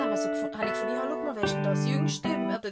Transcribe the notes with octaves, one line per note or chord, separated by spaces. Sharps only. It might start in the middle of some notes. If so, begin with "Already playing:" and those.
Already playing: D4 A4 E5
B3 F#4 A4 E5
D3 G3 D4 G4
G3 B3 E4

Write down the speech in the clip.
haben wir so habe ich gefunden, ja, schau mal, wer ist denn das Jüngste, oder